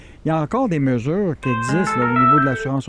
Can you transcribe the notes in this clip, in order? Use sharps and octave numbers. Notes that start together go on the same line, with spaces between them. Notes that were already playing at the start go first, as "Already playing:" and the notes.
C5
G#3
A4
A#4
E5
G6
A4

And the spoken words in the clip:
Il y a encore des mesures qui existent au niveau de l'assurance